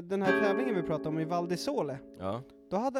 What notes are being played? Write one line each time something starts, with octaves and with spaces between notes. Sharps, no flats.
A3 C#4 G4 G#4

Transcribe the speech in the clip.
den här tävlingen vi pratade om i Val di Sole, Ja, då hade